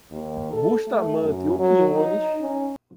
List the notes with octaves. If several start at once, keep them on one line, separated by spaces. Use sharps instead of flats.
D#2
A4
A3
F#2
F#3
D#4
C#4